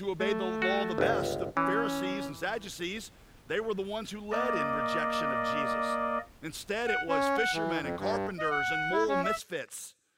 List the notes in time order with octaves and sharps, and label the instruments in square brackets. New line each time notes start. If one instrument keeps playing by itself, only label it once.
[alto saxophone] A3
[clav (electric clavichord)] F#4
G1 C#2
[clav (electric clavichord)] E3 [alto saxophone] C#4
[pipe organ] A#3 D5 D#5
[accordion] F#5
C#4
F#5
E3
F2
G2
D#5
F#5
E4
C#4
E5